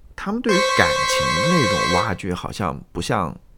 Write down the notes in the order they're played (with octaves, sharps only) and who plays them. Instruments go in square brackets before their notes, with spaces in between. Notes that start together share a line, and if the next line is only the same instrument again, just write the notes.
[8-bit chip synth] C5 C#6 B6